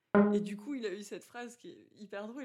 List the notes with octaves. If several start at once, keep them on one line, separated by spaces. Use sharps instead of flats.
G#3